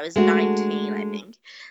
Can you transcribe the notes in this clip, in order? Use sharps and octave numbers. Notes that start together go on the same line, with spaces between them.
G#3 A3 D4 F#4